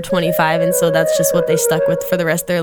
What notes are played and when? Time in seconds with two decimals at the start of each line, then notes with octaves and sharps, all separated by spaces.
0.09 C#5
0.21 C#5
0.26 D#5
0.56 C#5
0.71 B4
0.87 C#5
1.02 D#5
1.16 C#5
1.32 B4
1.48 A#4
1.62 A#4
1.71 B4
1.78 C#5